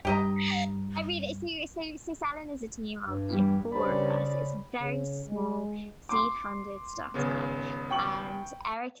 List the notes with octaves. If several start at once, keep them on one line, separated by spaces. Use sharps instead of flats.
G2 G4 D#5 A#5
G2
E2 G3
G2 C#3 C5 D5 B5
C#3
G#3
C6 D6
G#1 C#3 B3
G5 C#6 F#7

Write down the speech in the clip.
I mean, so, so, so Cellen is a team of you know, four of us. It's a very small seed funded startup. And Eric